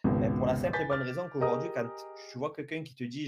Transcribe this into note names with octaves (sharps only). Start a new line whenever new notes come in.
G#1 C#2 B2
B4 G#5 G6 A6 B6
D6 F6 A6
G4 G#4 A#4 D#5 A#5 D#6